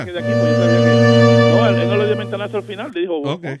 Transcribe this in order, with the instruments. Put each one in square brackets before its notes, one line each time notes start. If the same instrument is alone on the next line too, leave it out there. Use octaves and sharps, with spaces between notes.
[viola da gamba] A#2 B3 D5